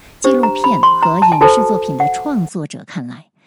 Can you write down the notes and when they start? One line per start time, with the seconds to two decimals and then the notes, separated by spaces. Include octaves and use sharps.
0.24 D4 G4 C5
0.43 A#5
0.64 B5
0.83 C6
1.03 A#5
1.22 A5
1.32 G#5
1.41 F#4 A4 C5 A5
2.00 F#5